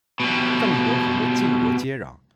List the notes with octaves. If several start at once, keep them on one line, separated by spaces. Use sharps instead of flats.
B2 G3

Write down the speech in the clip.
郑国和晋国接壤，